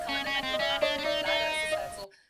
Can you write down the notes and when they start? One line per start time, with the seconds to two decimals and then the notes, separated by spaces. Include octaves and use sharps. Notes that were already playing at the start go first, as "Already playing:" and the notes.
Already playing: D#5 F5
0.09 C#4
0.27 C#4
0.43 C4
0.53 D#5
0.59 C#4 D5 E5
0.82 D4 C#5 D#5
0.98 D4
1.04 D#4 D5 E5
1.26 D#4 D5 E5
1.71 D#5 F5